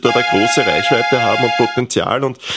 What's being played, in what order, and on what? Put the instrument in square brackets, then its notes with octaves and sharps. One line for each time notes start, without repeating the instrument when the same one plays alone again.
[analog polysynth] F5 G#5